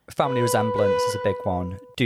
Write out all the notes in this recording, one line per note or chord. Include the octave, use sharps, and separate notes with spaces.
B4
B4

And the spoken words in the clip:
family resemblance is a big one. Do